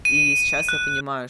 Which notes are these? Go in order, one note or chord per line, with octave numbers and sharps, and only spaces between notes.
D#7
F#6